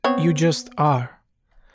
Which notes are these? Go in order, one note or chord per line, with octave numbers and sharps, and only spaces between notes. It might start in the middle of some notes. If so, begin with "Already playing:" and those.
B3 C4 C#5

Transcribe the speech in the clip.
You just are.